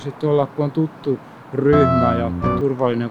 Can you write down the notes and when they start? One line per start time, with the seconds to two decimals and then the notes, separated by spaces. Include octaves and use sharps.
1.73 F2 E5
2.42 A#1 F#2 B2 D5